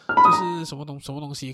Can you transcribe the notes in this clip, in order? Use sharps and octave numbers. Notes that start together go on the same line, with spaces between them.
F6
B5
D#6
A#5